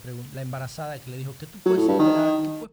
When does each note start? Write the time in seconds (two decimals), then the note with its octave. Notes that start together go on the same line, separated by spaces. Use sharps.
1.66 F#3
1.77 A2
1.88 G2
1.99 D#3